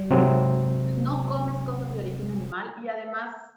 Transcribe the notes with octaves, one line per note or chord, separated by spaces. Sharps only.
G#2 C3 F#3 C4